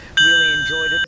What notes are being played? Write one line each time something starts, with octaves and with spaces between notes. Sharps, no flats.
G6 F#7